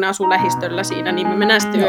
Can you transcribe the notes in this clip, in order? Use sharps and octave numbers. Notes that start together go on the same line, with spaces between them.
D#4 A#5
B2
B2
D#4
D#4
G#3
G#3 G#5
G#3 G#5
G#3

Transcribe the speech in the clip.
ne asuu lähistöllä siinä, niin me mennään sitten Joo.